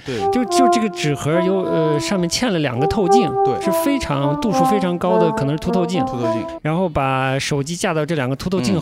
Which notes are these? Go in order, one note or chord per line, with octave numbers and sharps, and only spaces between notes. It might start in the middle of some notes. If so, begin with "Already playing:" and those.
G4
F4
E4
E4
G4
G4
G4
E4
D4
C4
A3
A#3
C4
E4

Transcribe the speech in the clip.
对，就就这个纸盒有呃上面嵌了两个透镜，对。是非常度数非常高的，可能是凸透镜。凸透镜。然后把手机架到这两个凸透镜嗯。